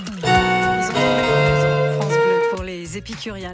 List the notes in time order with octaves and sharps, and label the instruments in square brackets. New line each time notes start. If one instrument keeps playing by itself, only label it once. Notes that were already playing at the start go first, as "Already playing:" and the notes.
[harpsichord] B1 A5 A#5 [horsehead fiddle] F#4 F#5
[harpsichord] C#3 B3 D#4 [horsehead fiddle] C5 F5
[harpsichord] D2 D#4
[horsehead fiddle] A#4